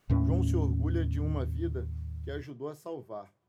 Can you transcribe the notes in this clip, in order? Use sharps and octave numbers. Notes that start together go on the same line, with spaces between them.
D#2 A2 C#4